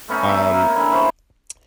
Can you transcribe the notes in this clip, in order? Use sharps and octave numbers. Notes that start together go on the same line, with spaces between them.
A3 B3 C#4 D#4
E5
A#3 D#4
D3 E3
C#4 G#4 C5 C#5